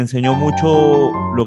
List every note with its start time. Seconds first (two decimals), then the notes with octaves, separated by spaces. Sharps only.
0.23 G5
0.32 F#2 A5
0.52 G5
0.73 E3 G3 G5
0.93 A5
1.14 F#2 C6